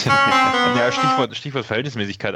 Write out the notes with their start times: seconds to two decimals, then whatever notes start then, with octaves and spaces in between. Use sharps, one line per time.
0.09 C#4
0.31 C4
0.53 B3
0.74 C#4
0.97 C4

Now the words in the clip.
ja, Stichwort, Stichwort Verhältnismäßigkeit.